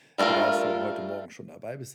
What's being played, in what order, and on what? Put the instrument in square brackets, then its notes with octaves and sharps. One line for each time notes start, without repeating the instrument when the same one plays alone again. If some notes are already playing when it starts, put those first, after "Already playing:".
[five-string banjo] G3 A3 C#4 F4 A#4